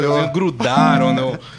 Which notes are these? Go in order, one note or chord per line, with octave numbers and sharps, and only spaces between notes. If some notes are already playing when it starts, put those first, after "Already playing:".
E5
E3 A3 C4 F5